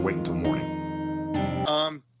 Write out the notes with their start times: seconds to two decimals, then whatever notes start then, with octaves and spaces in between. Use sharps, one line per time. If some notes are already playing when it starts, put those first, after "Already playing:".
Already playing: F2 D#3 G#3 F4
0.44 D#4
1.34 F2 C3 G3 D4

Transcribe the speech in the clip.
waiting until morning? Um,